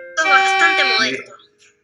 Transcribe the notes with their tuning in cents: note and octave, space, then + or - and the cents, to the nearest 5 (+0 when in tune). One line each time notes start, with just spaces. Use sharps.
F#4 +45 G5 -10